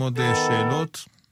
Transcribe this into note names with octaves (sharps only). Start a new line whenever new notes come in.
D#3 B3 A4